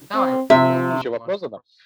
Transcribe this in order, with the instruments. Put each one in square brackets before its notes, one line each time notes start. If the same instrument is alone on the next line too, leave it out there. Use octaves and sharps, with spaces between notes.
[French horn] C4
[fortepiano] C3 [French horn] F3 [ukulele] E5